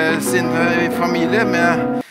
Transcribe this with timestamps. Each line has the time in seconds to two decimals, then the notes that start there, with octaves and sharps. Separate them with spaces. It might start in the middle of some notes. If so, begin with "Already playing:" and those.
Already playing: A#2 C#4
0.08 G#3
0.26 B2 B3
0.43 D#4
0.60 A#3
0.76 F#2
0.93 A#3
1.11 E3
1.26 B2
1.44 D#4
1.61 A#3
1.77 C#3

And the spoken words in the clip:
sin familie? Med,